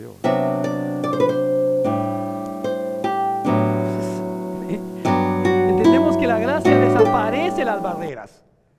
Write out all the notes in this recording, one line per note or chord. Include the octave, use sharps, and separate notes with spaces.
C3 F#3 B3 D4 E5
D5
D5
C5
B4
C5
A2 G3 D4
C5
G4
A2 F#3 B3 D4
G2 F#3 B3 D4 E4
F#4
E4
A2 G3 B3 D4 F#4
A4
G4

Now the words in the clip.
yo. Entonces, Entendemos que la gracia desaparece las barreras.